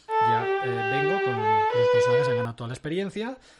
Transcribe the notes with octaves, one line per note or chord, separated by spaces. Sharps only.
A4
G4
G4
A4
B4